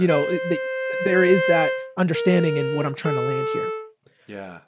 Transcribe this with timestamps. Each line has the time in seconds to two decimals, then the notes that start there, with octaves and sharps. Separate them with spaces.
0.09 C5
2.15 A#4
3.05 A4